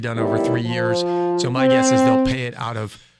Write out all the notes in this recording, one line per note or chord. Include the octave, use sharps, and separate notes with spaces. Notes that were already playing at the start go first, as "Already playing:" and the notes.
A2 D#3 E3 G3 B3 E4
F3
C4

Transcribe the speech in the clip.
done over three years. So my guess is they'll pay it out of